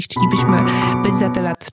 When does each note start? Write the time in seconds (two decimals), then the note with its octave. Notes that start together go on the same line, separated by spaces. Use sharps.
0.16 B2 B5
0.32 C#6
0.38 B2
0.49 D6
0.61 F#3 D6
0.82 B2 D6
1.04 B2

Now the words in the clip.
chcielibyśmy być za te lat